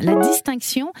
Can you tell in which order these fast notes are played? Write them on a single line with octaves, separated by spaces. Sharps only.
E4 G#4 C#5 F#5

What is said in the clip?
La distinction,